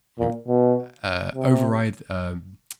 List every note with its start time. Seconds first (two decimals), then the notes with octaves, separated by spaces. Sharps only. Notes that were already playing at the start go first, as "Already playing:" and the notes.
0.19 A#2
0.48 B2
1.35 C3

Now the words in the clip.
you know uh, override um,